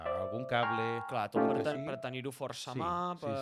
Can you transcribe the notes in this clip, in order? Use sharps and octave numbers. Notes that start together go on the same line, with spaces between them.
C5 D5 E5
G5 G#5 A#5 C6 C#6 F6
A3 C#4 D#4 F4 G4 A4
E5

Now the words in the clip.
algun cable... Clar, tot per, ten per tenir-ho força a sí, mà, per...